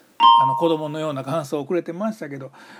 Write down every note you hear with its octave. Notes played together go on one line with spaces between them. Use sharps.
A#5 C6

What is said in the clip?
あの子供のような感想をくれてましたけど